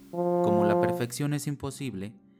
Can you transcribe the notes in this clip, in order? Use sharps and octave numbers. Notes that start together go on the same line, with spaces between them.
F3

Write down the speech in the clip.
Como la perfección es imposible,